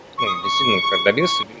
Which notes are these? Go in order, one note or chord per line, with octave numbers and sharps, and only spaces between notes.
C#6
D#6
C#6
C#6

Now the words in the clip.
ну, действительно, ну, как добился,